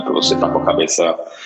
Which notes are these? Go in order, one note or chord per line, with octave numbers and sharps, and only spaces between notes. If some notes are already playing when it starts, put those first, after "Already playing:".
Already playing: C4
E2 D3 F3
D4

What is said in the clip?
Para você estar tá com a cabeça